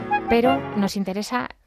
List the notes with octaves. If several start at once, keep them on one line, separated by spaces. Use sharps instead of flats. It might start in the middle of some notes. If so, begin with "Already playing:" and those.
Already playing: A2 F#3 B3
G#5
G5
F#2 C#3 E3 G#3 C#4 F5